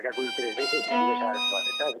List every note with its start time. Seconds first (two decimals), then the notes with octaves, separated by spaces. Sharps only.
0.13 G5
0.58 F5
0.90 B3
1.35 D#6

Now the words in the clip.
que ha acudido tres veces en diversas facetas,